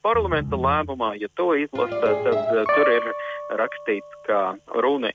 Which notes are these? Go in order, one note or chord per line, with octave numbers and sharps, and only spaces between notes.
E2
C#2
F2
F4
D5
G#4
E5
D5 C#6